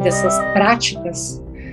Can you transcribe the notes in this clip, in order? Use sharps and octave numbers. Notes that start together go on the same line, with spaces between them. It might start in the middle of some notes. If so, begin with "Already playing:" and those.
Already playing: G3
D#5
E5
D#5